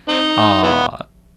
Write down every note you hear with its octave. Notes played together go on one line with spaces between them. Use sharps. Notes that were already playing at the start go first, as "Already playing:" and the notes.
C4 D#4
E3 B3